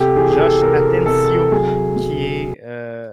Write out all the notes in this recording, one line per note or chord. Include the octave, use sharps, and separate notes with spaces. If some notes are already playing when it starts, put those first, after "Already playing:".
Already playing: C3 G4 A4
E3 G#4
G#4
A4
C3 A#4
C3 A4
F#3 G#4
F#3